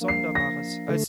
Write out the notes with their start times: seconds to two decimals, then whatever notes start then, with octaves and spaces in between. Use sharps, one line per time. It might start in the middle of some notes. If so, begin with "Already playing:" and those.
Already playing: F3 A#3 D4
0.08 C7
0.35 A#6
0.88 D3 A3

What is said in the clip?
Sonderbares. Als